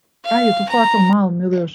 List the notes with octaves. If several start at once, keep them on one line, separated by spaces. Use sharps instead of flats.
F5
A#5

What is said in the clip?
Ai, eu estou a falar tão mal, meu Deus.